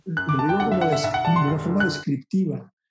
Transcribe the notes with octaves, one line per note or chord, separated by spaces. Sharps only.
F#2 F#6
D6
F#1 A5
G5
D3 F#5
E5
D3 F#5
E5
B1 E5
F#5
G3 A5
C6
F#1
D3
F#6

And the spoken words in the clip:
lo digo como de, una forma descriptiva,